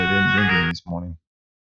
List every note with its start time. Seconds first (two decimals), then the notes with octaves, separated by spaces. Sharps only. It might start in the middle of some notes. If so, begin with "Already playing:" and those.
Already playing: F#4
0.39 G#4
0.49 A#4